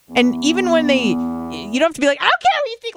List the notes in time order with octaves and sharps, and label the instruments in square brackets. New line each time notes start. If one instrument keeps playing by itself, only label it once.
[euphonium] E2 [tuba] B3